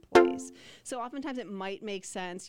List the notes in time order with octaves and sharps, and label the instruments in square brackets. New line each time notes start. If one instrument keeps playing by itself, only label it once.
[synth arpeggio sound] C4 F4 A4